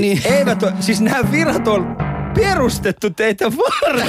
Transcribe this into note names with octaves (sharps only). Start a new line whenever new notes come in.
F#3 G#3
C#3 G3 G#3
E1 A#3
G1 C#2 D3 G3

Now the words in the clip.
Niin. Eivät ole, siis nämä virat on perustettu teitä varten.